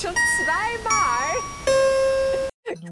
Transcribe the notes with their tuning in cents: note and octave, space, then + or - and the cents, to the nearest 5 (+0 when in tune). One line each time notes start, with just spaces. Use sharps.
A#5 +25
C#6 +35
C5 +40